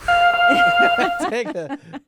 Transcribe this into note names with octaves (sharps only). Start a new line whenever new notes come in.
F5
F5